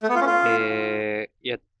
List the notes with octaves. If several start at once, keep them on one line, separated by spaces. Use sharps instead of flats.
A3
B3
F4
C#4
F4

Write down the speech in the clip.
えー、やっ